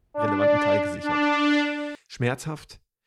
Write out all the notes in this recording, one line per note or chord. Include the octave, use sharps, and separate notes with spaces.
D4
D4